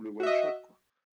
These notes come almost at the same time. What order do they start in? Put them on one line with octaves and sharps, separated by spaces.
F#4 E5 D#5